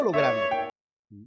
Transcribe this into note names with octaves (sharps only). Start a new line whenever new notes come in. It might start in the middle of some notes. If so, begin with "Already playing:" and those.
Already playing: D5
C#5 E5
G5